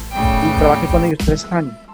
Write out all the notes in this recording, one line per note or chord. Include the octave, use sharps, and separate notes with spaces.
A2 C#3 G3 G5